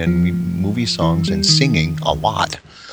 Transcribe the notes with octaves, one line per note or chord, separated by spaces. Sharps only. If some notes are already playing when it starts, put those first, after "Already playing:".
F3
E3
G3
D#3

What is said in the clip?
and movie songs, and singing a lot